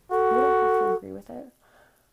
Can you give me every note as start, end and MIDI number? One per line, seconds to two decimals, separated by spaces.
0.12 0.96 66
0.12 0.95 69